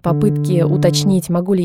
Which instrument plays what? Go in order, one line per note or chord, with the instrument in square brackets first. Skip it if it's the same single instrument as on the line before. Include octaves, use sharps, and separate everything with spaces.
[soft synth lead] D3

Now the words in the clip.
попытки уточнить, могу ли